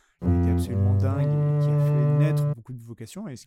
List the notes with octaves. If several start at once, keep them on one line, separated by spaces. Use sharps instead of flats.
F2
G2
D3